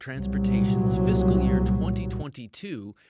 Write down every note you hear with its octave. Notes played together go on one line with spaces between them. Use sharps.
C2 A#2 F#3